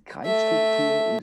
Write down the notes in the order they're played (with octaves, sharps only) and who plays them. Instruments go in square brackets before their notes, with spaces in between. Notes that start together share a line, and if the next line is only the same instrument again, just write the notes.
[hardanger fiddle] A3 E5